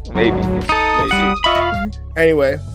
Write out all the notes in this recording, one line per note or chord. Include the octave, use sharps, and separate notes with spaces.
G#1 D2 F#3
D#4 A4 D#6
G3 F#5
F4 D#5 E5 B5 C#6
F5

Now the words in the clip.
Maybe, we'll, we'll maybe. anyway,